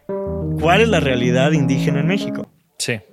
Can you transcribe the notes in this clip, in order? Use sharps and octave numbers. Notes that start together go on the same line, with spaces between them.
G3
E2
D#3
E2
E2
C#4
G#3
E3
E3
C#4
E3
G#3
C#4
G#3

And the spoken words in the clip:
cuál es la realidad indígena en México, Sí.